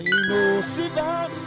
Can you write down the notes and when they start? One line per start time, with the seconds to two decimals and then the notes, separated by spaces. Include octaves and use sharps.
0.06 B6
0.12 F#6
0.18 G6
0.23 G#6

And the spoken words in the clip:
y no se va,